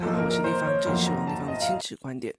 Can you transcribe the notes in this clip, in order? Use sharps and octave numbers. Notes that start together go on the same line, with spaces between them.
A#2 F3 A#3 D#4 A4
A#4
A#4
C5
C#5
F2 D#3 F#3 A#3 C6
A#5
A5
D#5
F5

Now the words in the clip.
大家好，我是丽芳，这里是王丽芳的亲子观点。